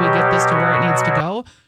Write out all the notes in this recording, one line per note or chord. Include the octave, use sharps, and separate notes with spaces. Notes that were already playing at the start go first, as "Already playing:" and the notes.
Already playing: B2 F#3 G4
F#4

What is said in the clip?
we get this to where it needs to go.